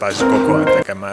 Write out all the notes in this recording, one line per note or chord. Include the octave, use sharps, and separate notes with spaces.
C4 A#4
D#3
C5